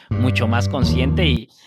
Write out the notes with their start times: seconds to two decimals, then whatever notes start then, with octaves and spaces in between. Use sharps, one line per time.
0.11 G2
0.82 D#2 F3 A#3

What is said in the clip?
mucho más consciente y,